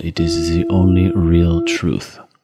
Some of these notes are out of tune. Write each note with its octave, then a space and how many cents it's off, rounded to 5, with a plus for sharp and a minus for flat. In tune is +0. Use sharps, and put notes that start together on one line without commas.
E4 +35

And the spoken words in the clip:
It is the only real truth